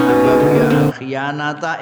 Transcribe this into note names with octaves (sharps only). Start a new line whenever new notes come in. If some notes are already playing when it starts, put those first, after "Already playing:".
Already playing: B3 C#4 D#4
B2
G#3
D3
A#3
D3 C4